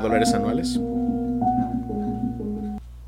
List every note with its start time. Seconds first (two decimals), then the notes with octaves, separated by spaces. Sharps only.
0.09 B2 F5
0.26 A#3
0.42 B2
0.59 B2
0.75 A#3
0.91 B2
1.08 A#3
1.24 B2
1.41 A#2 F#5
1.57 A#2
1.73 A#2
1.89 G#3
2.07 A#2
2.23 A#2
2.40 G#3
2.56 G#3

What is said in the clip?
dólares anuales? Nada, nada.